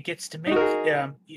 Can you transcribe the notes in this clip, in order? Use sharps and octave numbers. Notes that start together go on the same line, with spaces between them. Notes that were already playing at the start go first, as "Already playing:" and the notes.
D#4 F#4 G#4 A#4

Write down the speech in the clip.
gets to make um,